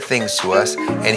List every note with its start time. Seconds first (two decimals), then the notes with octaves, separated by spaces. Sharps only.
0.19 C5 D5
0.51 A3 F#4 A4 C5 E5
0.78 D#4